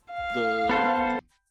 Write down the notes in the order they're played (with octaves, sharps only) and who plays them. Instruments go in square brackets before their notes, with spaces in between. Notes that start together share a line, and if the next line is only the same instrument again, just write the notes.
[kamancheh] F5
[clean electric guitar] B3 A4 C5